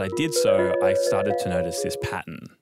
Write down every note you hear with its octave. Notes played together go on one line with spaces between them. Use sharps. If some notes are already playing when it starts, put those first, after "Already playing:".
Already playing: A#4
F4
B4
C#5
F4 D#5
D#5
B4 C#5
C#5
B4 D#5
D#5
F4 F5
F5
F4 C#5
G#4
F4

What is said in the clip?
I did so, I started to notice this pattern.